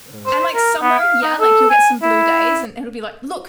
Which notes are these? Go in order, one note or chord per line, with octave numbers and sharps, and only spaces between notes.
C5
A#4
B3
F5
D#4
A4
G#5
E4